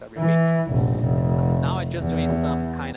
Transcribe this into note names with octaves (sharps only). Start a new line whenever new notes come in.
E3
F1 A#1
F1
E2